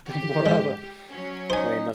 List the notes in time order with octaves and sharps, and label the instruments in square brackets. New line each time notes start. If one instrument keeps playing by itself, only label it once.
[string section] G4
[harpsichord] G#3
[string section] F#3 C#4
[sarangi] D#4 [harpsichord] C5 G#5